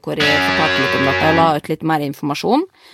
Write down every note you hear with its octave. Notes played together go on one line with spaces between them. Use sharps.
F#3 C#4